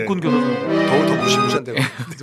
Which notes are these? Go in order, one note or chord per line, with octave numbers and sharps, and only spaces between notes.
C#3 B3 C5
E3 G3 E4 G4 D5 D#5
B2 G#3 G4 D#6